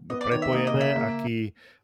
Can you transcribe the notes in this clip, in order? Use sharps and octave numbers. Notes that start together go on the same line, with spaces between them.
B3 D#5
D5
D#3 C#5
E5
A#3 D#5
D#5
C#3
E5
A#3